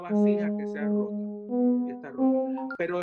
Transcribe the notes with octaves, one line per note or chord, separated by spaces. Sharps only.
G#3
G#3
B3
C4